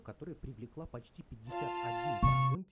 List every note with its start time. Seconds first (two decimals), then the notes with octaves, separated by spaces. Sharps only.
1.50 F4 F5 A5
2.23 C3 C#6